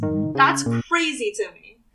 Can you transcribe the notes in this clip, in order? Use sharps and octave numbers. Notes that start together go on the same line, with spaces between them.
D#3
C#3
A#2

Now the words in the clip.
Mm-hmm. That's crazy to me.